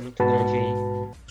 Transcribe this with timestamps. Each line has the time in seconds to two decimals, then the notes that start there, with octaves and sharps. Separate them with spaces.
0.20 G#2 B2 F#4 B4 A5